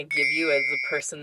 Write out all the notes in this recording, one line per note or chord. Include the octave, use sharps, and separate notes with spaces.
C#7
C7
D7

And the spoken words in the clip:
of give you as a person